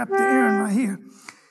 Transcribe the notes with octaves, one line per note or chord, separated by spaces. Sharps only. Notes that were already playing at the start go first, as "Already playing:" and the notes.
G4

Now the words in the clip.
up to Aaron right here.